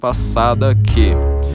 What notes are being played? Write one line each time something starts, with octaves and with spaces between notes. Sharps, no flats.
G#1 G#2
C#2 G#2
C#2 C#3